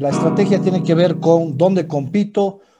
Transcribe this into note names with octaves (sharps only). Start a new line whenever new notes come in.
C#3 E3 G3 A#3 D#4 F#4